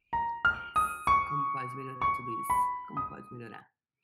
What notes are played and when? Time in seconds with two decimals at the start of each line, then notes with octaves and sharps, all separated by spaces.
0.13 A#5
0.45 F6
0.76 D#6
1.07 C#6
2.02 C#6
2.50 B5
2.97 D#6